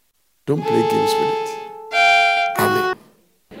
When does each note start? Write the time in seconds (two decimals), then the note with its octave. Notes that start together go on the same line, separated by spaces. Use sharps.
0.59 G#4 A4
1.92 F5 G5
2.56 F#4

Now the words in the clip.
Don't play games with it. Amen.